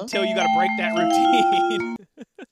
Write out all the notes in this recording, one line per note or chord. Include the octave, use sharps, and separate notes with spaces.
A3 E5
A3 G5
A3
E5
E4 F5
G5
F4
F4
A#3